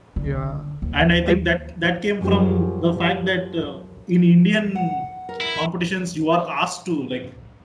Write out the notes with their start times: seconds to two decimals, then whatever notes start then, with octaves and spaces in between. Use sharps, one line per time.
0.16 D3
0.82 D#2
2.21 F#2 F3 G3 G4 G#4
4.75 F#5
5.29 A#4
5.40 E4